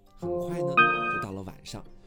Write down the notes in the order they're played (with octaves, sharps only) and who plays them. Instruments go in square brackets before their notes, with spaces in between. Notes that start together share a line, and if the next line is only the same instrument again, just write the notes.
[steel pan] F3
F3
[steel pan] D3 A#3 [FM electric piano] D#6 G6